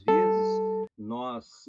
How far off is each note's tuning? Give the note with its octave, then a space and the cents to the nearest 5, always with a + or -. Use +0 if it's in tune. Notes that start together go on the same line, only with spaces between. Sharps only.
G3 -20 A4 +0